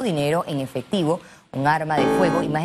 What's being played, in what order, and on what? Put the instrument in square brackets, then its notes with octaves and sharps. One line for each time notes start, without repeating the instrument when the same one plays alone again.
[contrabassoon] A1 [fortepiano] D3 G4 [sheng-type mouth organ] C#4 D#4 G#5 [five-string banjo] A4